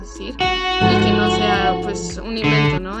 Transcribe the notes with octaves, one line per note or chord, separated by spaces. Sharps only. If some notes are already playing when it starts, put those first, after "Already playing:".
F#4
G#2 F3 A4
D3